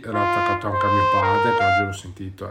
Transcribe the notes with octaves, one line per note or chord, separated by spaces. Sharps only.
F4
C5
A#4
F5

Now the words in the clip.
e l'ho attaccato anche a mio padre che oggi l'ho sentito